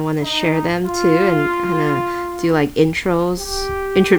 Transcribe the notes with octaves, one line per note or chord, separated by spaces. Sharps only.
D#4
F4
G4